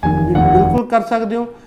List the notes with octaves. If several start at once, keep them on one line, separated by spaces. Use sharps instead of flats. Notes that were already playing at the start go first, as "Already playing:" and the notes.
F1 D#2 D#3 G#5
F1 D#2 D#3 F#5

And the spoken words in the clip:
ਬਿਲਕੁਲ ਕਰ ਸਕਦੇ ਹੋ।